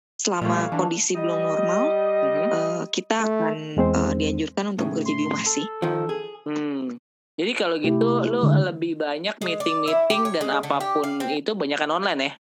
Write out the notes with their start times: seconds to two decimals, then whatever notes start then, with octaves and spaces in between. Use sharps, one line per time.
0.41 A#2 G3 A3 C#5 F5
0.72 E3 D4
1.15 G3 D#5
3.20 A3
3.77 E2 G#3 C4 C5
4.78 A2 C#3
5.06 C6
5.46 A4
5.82 D#3 F3
6.09 G#4
7.84 C3 A3 E4 G4
8.41 D3 G#3
9.42 G#3
9.60 D5
9.88 E4
10.10 G4
10.25 C#5
10.41 G#3
10.63 D3
10.80 G4
11.04 F5
11.20 C4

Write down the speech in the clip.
selama kondisi belum normal hmm. uh, kita akan uh, dianjurkan untuk bekerja di rumah sih. Hmm. Jadi kalau gitu, gitu. lu lebih banyak meeting-meeting dan apa pun itu banyak kan online ya.